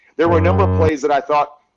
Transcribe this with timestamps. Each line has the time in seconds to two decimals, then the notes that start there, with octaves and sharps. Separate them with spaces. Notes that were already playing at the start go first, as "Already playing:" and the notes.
0.25 F#2